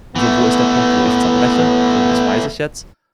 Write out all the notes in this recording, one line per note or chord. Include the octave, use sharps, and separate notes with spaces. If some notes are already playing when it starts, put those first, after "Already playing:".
E3 A3 B3